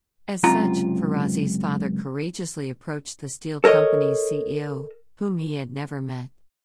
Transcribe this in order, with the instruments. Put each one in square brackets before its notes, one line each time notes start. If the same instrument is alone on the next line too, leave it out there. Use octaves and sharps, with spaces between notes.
[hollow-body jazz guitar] C#2 F#2 C3 F4 A#5
A4 A#4 C#5 D#5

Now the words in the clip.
As such, Ferrazzi's father courageously approached the steel company's CEO, whom he had never met.